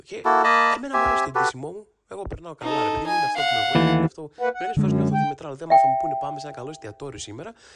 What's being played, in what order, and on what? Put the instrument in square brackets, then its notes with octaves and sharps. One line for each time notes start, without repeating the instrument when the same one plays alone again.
[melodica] A#3 E4 F#4 A4
A#3 D#5 A5 B5
C4 G4 E5 G#5
F#4 G4 A4 B4
[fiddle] D#4 A4
G#5
F5 F#5
[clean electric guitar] D#2 E3 A3
[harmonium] A#3 B4 F#5
F#5
[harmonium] F#2 [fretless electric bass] D3 G#3
[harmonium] G5
[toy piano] E5 G5